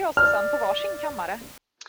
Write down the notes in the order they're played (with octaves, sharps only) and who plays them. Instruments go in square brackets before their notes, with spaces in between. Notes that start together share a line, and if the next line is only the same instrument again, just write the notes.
[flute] D5 [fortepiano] F6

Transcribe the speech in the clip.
jag Susanne på varsin kammare.